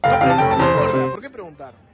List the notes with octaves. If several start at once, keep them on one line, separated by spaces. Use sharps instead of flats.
F1 F5
G5
E2 C3 F5
A5
F1 G5
A5
E2 C3 C5
F1
C3